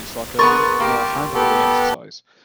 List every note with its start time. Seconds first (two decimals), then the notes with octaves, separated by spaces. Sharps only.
0.39 B3 G#4 A#4 C6 C#6 A6
0.80 A#3 G4
1.34 B3 G4 A4